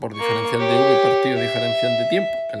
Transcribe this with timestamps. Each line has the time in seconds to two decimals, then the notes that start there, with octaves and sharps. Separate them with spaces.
0.15 A#3 C#6
0.59 G4 C#5
1.36 E5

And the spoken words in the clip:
por diferencial de v partido diferencial de tiempo, que es